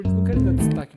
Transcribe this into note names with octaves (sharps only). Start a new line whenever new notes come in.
F#2
C#2 A2 C4
D2 D#3 F3 A3